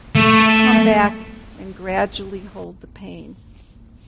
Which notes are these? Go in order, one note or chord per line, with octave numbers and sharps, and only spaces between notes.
A3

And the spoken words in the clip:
We can come back and gradually hold the pain.